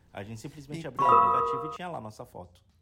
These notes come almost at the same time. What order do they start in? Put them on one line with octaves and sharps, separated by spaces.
C#6 B5 F5 D#6 A#4